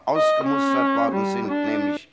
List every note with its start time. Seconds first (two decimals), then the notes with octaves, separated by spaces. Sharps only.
0.16 D#5
0.45 C#4
1.12 G3
1.48 D4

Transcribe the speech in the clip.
ausgemustert worden sind, nämlich